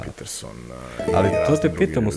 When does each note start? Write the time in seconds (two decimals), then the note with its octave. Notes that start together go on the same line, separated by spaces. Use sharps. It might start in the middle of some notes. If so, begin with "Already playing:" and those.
0.99 E5
1.08 A4
1.16 D5
1.24 E5
1.33 D#5